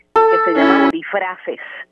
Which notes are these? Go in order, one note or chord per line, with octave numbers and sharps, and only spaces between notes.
A4
C#4 E4